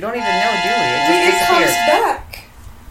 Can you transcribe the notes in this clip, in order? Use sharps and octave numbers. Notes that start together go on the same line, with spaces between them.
F5 G#5 A5 B5 F6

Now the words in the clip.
don't even know, do we? It just We- it comes back.